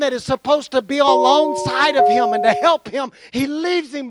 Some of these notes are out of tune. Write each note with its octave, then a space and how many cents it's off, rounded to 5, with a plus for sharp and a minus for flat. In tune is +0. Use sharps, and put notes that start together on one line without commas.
F#4 +0 D5 +0 A#5 -20
G#4 +0 F5 +45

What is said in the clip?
that is supposed to be alongside of him and to help him, he leaves him